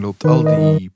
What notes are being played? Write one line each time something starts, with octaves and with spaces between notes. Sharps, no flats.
D#3 B4
D#5
D#3